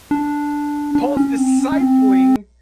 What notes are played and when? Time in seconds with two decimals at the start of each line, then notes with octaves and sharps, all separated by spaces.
0.11 D4
0.95 D4
1.17 C#4
1.38 C4
1.59 C#4
1.72 C#4
1.81 C4